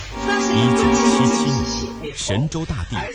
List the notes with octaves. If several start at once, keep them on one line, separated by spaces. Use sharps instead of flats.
A#3 B3 C#4 G4 A#4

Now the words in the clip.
但是一九七七年，神州大地